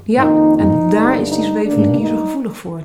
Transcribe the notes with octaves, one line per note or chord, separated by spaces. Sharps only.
F2 D#3 A#3 D#4
D#4
G2 D3 G3
D#4
G2 D#3 A#3 D4
D#4